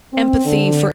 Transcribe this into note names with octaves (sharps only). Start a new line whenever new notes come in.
C4
D3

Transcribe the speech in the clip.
empathy for